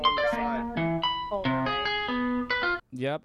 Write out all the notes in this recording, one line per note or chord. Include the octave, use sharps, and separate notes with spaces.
C6
D5
A#3
E3
B5
C3
G#4
G#4
B3
B4
F4